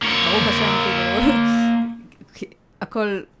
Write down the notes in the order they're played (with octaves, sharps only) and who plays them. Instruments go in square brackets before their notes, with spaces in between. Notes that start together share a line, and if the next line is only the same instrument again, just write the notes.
[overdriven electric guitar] A#3 C#5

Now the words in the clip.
ברוך השם, כאילו, הכל